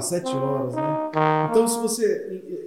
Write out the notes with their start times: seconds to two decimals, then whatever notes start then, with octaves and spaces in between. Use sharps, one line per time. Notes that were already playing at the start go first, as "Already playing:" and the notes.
0.24 C4
0.74 D#4
1.14 D#3
1.48 A#3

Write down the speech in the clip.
sete horas, né? Então, se você.